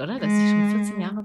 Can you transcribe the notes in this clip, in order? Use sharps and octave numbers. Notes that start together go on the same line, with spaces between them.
G#3